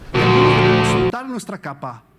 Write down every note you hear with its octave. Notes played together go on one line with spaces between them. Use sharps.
D2 A#2 F3 F#4